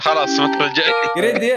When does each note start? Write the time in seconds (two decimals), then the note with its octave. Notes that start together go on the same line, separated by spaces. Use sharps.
0.06 G4
0.22 C#4 E4
0.40 A5 A#5
0.86 A#4 F5 A5 D6
1.18 C3 D5